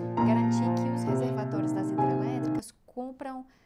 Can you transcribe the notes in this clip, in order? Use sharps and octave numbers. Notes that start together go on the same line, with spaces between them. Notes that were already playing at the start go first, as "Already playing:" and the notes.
Already playing: A#2 F3
A#2 A#5
F3
C3
D#3
C3 G#5
D#3